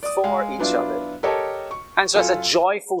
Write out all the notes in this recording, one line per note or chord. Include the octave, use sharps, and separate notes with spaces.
D5 D#6
G#3 F5
F#3 B3 D4 E4 F4
G4 A4 A#4 C#5 D#5 A5
C#6
F#2 F4 A4 G#5